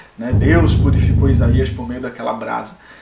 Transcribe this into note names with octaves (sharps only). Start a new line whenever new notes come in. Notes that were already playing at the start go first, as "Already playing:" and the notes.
D#1 G#1 G#2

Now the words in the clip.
né? Deus purificou Isaías por meio daquela brasa.